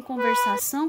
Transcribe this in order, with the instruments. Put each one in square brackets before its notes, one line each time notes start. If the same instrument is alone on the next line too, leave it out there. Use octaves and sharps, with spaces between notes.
[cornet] B4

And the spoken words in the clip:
conversação